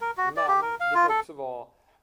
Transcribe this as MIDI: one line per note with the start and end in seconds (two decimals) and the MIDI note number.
0.01 0.11 70
0.18 0.29 66
0.36 0.47 74
0.48 0.61 67
0.62 0.75 70
0.80 0.94 77
0.95 1.07 65
1.09 1.20 69